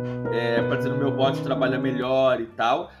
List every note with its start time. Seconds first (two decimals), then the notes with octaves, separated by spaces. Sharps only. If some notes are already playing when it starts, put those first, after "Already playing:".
Already playing: B2 B4
0.25 B3 A#4
0.57 B2 B4
0.90 C#4
1.23 D#3
1.56 C#4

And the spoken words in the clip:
É, para dizer o meu bot trabalha melhor e tal.